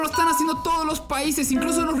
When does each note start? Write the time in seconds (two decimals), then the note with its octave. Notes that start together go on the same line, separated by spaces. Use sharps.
0.13 B5 F#6
1.53 C4 E4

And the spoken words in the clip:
lo están haciendo todos los países, incluso los